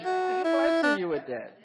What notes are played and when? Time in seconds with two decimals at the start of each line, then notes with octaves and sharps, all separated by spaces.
0.05 F#4
0.44 E4
0.83 D4